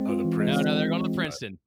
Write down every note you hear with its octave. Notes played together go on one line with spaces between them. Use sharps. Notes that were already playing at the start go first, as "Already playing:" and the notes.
Already playing: G#3 C4
F4
E3
G#3
C4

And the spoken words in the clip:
Oh, the Princeton. No, no, they're going to Princeton.